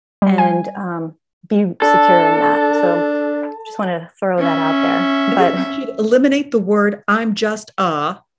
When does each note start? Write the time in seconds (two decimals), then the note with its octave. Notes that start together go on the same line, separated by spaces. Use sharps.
0.22 G3
0.38 G#5
1.82 D4 A4
4.38 C#4 E5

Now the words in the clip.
and um, be secure in that. So just want to throw that out there. But you should eliminate the word "I'm just a"